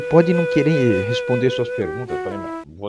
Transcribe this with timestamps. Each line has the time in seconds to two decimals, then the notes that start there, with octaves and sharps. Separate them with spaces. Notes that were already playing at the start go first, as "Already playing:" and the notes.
Already playing: B4
1.82 G4
2.07 F#4
2.32 E4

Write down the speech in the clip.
pode não querer responder suas perguntas. Eu falei: Meu, vou